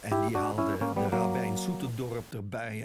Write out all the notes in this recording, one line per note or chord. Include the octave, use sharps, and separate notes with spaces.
E4 G4
D4 F#4
C#4 E4
A#3 C#4
G3 B3
F#3 A#3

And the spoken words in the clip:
En die haalde de Rabijn Soeterdorp erbij.